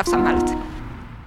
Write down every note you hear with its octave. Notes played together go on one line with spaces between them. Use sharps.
F4
B3
D#4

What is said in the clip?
av samhället.